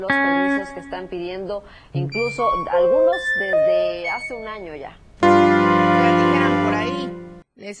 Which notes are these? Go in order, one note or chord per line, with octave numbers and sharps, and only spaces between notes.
C#4
C#3
D7
C#6
C5
A6
D#5
C#7
G2 F3 G3 F4 B4 D5 F5